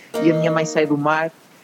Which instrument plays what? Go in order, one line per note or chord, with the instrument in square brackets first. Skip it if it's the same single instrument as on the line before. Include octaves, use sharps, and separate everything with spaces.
[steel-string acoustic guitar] A#3 D#4 D#5